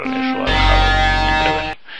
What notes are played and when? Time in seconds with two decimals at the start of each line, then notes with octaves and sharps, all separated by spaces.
0.05 C4
0.47 F#1 D#3